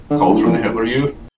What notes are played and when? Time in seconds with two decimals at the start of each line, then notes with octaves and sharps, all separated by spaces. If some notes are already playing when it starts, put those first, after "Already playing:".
0.10 D3
0.29 G2
0.33 A2
0.45 A#2